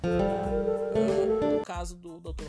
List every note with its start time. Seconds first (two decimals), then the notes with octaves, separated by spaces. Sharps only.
0.04 F3 A4
0.19 G3
0.34 A4
0.50 A#4
0.65 A4
0.80 A#4
0.95 A3 A4
1.06 G4
1.11 A#3
1.16 G4
1.27 A4
1.42 D4